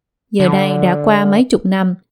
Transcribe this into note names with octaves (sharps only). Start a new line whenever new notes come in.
D3